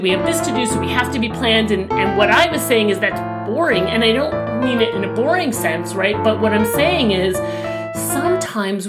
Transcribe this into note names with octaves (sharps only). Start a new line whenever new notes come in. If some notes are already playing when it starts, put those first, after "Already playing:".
A2 F3 D4
D4
E4
F4
A4
F2 C3 E3
E2 E3
F2 C3 F3 A4
G4
F4
E4
A2 E3 E4
A2 F3 F4
E2 E3 E4
A2 E3 D5
D5
C5
A#4
A2 E3
A2 F3
G2 F3 A4
A4
A#4
E2 D3 F3 D5
A2 F3 D5
E5
A2 E3
F4
E4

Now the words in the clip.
we have this to do, so we have to be planned. And and what I was saying is that's boring. And I don't mean it in a boring sense, right? But what I'm saying is sometimes